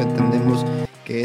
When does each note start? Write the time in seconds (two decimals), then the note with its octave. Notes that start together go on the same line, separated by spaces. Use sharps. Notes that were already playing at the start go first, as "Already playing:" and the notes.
Already playing: B2 D#3
0.19 B2
0.47 B2